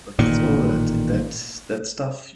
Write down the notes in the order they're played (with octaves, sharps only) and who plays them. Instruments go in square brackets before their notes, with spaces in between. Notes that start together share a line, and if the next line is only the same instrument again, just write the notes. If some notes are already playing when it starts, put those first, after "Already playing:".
[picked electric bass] A1 A#2 D#3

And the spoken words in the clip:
But it's all that that that stuff.